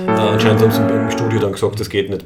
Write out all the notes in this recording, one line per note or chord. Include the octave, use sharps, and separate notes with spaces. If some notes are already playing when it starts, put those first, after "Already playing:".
Already playing: F#3
A2 A4
A#3
C#4
C#4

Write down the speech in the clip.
Äh, anscheinend haben sie im, im Studio dann gesagt, das geht nicht.